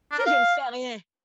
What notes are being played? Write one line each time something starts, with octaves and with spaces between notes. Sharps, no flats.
D4
A#4
F5